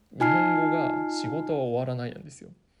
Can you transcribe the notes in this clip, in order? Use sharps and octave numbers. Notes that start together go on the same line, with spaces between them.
D#4 F4 G#5 A5 F6 C7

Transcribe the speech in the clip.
日本語が「仕事は終わらない」なんですよ。